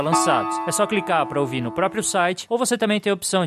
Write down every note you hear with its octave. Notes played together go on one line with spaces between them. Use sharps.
E4 F#5 A5 C#6 D#6